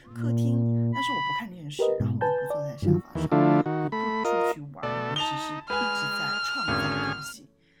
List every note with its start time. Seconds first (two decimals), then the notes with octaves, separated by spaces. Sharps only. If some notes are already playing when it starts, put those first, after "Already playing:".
0.13 A#2
0.94 B5
1.79 G4 A#4 B4 D#5
2.00 G#2 B2
2.21 B4 G#5 A5 G6
2.50 D5
2.82 G2 D3 D#3 F#3 F4
3.15 D#2 E3
3.32 D3 F3 A3 D4 E4 F4
3.66 D#3 F#4
3.92 A3 B5
4.24 F4 A#4 D#5
4.83 B2 A3 A4 D5
5.16 D#4 A5 F7 G7
5.70 G#3 B4 G#5 F6
6.68 G#1 D3 C#4 G#4